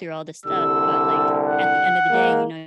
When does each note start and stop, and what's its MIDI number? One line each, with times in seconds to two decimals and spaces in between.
0.46 1.96 36
0.46 1.96 50
0.46 1.96 55
0.46 1.41 88
1.47 2.43 78
2.10 2.44 56
2.10 2.44 58